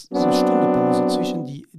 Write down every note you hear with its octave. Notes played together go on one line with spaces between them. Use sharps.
F#3 B3 C4 D4